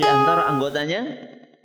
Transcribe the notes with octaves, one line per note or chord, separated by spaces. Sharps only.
G#4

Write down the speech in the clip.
di antara anggotanya